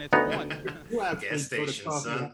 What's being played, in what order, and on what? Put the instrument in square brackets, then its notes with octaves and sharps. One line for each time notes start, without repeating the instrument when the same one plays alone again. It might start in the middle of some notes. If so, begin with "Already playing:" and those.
[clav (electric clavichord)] D2 B3 D#4 F#4 A#5